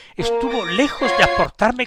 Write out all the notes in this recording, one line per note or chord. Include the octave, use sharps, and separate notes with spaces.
A#3
D6 A#6
F4 F#4 C#5 G#6 C7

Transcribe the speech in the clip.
estuvo lejos de aportarme